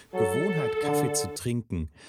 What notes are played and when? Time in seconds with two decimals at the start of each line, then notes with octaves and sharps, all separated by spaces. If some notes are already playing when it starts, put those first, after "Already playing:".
0.14 F#3 A4
0.83 D3